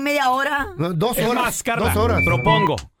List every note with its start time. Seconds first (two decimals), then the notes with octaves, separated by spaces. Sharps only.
1.84 F2
2.17 D7
2.30 B2
2.46 D#3 B5